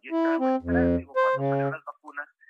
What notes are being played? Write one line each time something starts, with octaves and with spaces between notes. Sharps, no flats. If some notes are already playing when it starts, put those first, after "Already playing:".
E4
C4
F2
C5
C#3